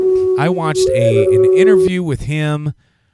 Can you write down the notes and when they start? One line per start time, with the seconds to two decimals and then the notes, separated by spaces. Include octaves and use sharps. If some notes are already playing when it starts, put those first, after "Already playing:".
Already playing: F#4
0.74 F#4
0.86 C5
0.98 C#5
1.11 G4
1.23 F#4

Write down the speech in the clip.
I watched a an interview with him.